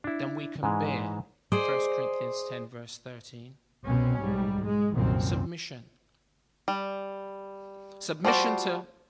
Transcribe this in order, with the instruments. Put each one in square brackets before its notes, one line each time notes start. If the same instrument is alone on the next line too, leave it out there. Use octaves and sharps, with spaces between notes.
[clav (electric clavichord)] D4 E4
G#2 E3 G#3
[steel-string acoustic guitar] G#4 C5 D5 D#5
[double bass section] C2 B2 C4 C#4
B1 G#2 G3
G#3
C2 F#2 A#2 D#3 C4
[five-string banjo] G3
F3 G3 F#4 C5 D5